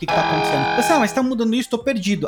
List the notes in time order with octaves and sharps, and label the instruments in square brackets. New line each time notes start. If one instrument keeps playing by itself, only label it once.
[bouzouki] E3 G#3 D#4 [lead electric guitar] G5 G#5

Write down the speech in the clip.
que, que tá acontecendo. Você, ah, mas tá mudando isso, tô perdido.